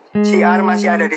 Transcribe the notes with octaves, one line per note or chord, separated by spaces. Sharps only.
G#3